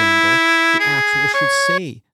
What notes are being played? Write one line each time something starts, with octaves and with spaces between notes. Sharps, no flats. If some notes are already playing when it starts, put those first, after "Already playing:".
Already playing: E4
G#4
C#5